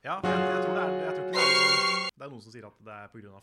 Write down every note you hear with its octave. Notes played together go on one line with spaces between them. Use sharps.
F#3 F4 F#4 G#4
G4 B4 C5 C#6 F6 C7